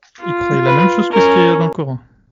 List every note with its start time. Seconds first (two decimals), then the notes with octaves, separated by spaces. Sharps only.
0.21 F4
0.67 B4
1.13 C#4 A#4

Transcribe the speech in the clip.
Il croyait la même chose que ce qui est dans le Coran.